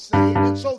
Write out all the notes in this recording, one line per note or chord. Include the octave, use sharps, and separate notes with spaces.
G2
G2